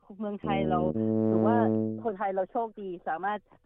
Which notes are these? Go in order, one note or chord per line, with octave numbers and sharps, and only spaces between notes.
D#2
A2